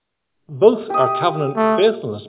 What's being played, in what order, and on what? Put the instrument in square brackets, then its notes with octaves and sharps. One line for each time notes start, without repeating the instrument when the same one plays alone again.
[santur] G4 D#6
[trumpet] A3